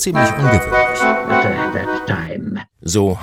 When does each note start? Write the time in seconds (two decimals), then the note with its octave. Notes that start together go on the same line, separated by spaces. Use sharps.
0.14 A3 E4 A4 D#5 G5
0.42 F#4 B4 D#5 F#5
0.71 F#4 B4 D#5 F#5
0.99 A3 C4 F#4 B4 F#5
1.27 A3 C4 F#4 B4 F#5
1.56 D#4 F#4 B4
1.85 D#4 F#4 B4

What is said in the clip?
ziemlich ungewöhnlich. So